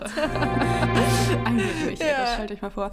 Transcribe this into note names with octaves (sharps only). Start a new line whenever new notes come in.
A#1 B2 F4 G4